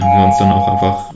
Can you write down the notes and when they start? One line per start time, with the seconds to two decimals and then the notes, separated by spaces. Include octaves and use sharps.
0.01 F5 G#5